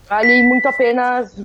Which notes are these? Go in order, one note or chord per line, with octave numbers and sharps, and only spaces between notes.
B6